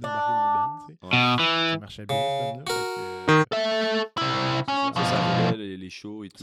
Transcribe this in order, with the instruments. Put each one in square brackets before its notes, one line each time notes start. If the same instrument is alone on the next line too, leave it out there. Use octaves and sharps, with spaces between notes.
[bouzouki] D4
[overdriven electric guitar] B2
E3
[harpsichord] C#3
F#4 A#4
[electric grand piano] D#3 D#4
[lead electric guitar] A4 E5
C3 E4
C#4
B2 F3